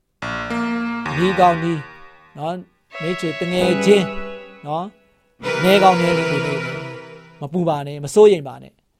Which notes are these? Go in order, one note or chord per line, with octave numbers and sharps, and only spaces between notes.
A#1
A#3
D#2
C#5 E5
G3 C#4 G#4 B4
C3 E3 A#4 B4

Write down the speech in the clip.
နီးကောင်းနီးเนาะမိတ်ဆွေတငယ်ချင်းเนาะနဲကောင်းနဲလေးပေးနေလိမ့်မယ်မပူပါနဲ့မစိုးရိမ်ပါနဲ့